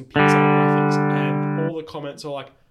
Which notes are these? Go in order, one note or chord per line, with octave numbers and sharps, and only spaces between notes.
D3 G3